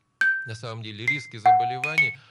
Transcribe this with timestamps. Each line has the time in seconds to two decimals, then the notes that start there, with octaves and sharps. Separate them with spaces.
0.21 G6
1.08 C7
1.46 F#5
1.84 D#7
1.98 C#7